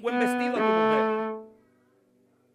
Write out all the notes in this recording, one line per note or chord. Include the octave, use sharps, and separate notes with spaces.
B3
A3